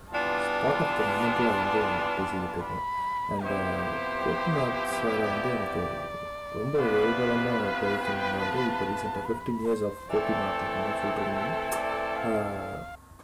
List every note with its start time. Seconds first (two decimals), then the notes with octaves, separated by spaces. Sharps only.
0.11 E3 G3 B3 D4 F4 A5
2.61 B5
3.43 C3 F3 B3 E4 G4 C5
5.10 D5
6.77 C3 E3 B3 F4 B4
7.60 F5
8.01 G5
8.42 A5
9.26 B5
9.67 C5
10.09 E3 A3 C4 E4 A4 D5
11.75 D5
12.16 F5
12.58 F5